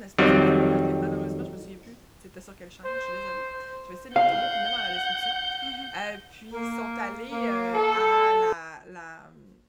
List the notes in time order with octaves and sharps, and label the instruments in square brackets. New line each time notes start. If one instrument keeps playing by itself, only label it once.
[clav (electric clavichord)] F2 D#3 F#3 G3 C4
[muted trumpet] C5
[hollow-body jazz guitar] F5 [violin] F#5 G6
[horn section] A#3
A#3
A4